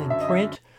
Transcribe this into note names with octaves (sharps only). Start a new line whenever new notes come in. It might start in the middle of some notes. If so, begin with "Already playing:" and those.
Already playing: F#2 D3 F#3
E5
D#5
E5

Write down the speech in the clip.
in print